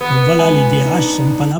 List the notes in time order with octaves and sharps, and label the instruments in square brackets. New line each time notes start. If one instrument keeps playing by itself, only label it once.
[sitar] B3
[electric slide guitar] F2 G#2 G#5
D4 D#4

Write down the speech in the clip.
voilà, les DRH sont pas là